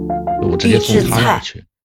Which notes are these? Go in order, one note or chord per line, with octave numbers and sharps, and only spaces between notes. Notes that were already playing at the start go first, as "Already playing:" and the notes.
Already playing: D2 D3 F3
F5
F5
F4
G4
G#4
C2 A#2 F3 G4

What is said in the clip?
我直接送他那去，